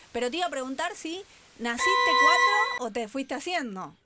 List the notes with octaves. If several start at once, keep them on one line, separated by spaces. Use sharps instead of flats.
B4 C6 B6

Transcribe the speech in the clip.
Pero te iba a preguntar si naciste cuatro o te fuiste haciendo.